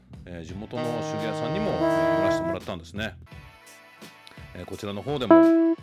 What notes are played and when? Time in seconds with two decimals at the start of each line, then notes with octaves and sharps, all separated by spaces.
0.76 D#3
1.79 E4
5.31 E4